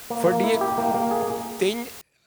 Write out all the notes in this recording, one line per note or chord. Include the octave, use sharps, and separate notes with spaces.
A#3
A#3
E4
G4
A#3
A#3
G#4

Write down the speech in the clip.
Fordi den